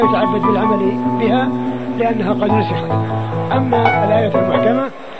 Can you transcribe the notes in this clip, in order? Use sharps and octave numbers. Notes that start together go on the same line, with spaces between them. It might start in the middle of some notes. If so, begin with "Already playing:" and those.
B2 A5 C#6
B2 A5 C#6
B2 B5 D6
B2 A5 C#6
B2
B2
B2
B2
B2
B2
B2
B2
A2 G#5 B5
E3
A2
A2
E3
A2
A2 F#5 A5
F#5
E3 E5 G#5
A2 D5
B2 C#5 E5
B2 C#5 E5